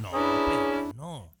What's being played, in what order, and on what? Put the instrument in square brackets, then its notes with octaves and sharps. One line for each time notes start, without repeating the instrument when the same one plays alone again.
[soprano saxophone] C#4 [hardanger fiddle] D4 E4 [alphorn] G#4 [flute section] B4 A#5 D#6